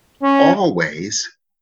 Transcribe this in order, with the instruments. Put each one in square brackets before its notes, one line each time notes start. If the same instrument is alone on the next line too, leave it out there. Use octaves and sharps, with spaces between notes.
[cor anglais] C#4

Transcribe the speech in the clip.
always